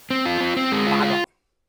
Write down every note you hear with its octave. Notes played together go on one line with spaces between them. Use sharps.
C4
F4
C4
C4
G#3
F4
F4